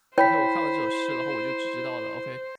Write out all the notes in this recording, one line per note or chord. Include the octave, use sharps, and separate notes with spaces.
E4 C5 C#5 G5 B5 B6